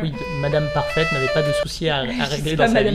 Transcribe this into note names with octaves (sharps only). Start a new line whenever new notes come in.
B4
D5
E5
D5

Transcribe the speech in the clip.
Oui, de- Madame Parfaite n'avait pas de soucis à, à régler dans pas sa madame